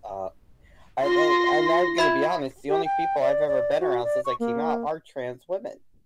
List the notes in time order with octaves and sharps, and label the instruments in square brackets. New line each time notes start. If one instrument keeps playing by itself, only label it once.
[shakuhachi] F4 [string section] C6 A#6
[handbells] E5 B5 G#6
[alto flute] G4
G5
D5
D5
F#4
D5
C#6
A#3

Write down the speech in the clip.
Uh, and, and, I'm going to be honest, the only people I've ever been around since I came out are trans women.